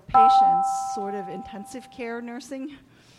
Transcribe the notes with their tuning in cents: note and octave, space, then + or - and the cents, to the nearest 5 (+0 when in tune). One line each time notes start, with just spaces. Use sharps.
G5 +0 B5 +35 E6 +0